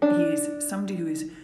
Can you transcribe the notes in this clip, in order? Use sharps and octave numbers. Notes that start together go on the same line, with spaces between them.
D4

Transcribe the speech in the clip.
He is somebody who is